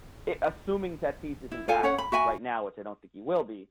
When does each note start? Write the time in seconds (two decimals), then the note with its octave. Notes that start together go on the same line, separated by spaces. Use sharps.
1.52 E4
1.68 F4 A4 G#5
1.83 C#4 C#5 F#5
1.98 B5
2.12 F#4 E5 G#5 B5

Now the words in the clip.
it, assuming Tatis isn't back right now, which I don't think he will be.